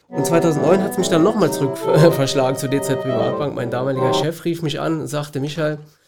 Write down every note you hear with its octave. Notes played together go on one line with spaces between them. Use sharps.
C3 F#3 B3
B3
A2 E3 G3
A2 E3 G3 C4
C4
B3
C3 F#3 D#4
D#4
E4
C3 F#3 A4
C5
D#5
C3 F#3
C3 F#3
A2 G3 E5
D#5
C5
A2 G3
C3 D#3 F#3 C5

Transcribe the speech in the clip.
Und 2009 hat es mich dann nochmal zurück verschlagen zur DZ Privatbank. Mein damaliger Chef rief mich an und sagte, Michael,